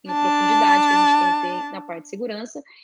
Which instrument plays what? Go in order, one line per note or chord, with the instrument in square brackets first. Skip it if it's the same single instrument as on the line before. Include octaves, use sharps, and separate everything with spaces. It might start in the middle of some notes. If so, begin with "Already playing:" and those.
[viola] D4 A5